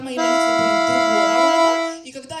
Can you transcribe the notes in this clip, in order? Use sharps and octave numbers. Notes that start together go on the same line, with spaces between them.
E4 F5